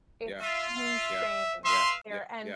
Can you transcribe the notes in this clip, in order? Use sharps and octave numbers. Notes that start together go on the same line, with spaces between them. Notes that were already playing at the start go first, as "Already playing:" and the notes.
F4 E5
E5
B4 E5 F5 C6